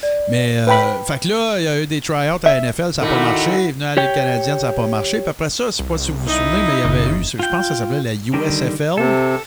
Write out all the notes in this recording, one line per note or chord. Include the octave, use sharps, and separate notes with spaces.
D5
B4 G5 B5
E5
A#2 D#3 A3 E4 F#4
G4 C#5 G5
C2
D#4 E4
F#1 D#2 C#3
F4 G5
D3 D#3 G3
C3 A4